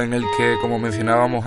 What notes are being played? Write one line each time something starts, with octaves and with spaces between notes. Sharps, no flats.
G#4 A#5
E4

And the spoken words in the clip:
en el que, como mencionábamos